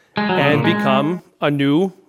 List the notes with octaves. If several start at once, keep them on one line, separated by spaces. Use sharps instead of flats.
G#3
F#3
C#3
A#2
G#3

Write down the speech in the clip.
and become a new